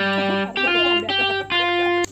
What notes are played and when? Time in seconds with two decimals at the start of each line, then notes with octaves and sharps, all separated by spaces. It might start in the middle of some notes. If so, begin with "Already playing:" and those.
Already playing: G3
0.57 G4
0.67 F4
1.10 G4
1.52 F4